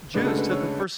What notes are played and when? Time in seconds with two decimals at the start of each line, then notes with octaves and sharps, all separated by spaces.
0.14 D2 C#3 G#3 D4 B4
0.26 A4
0.38 B4
0.51 C#5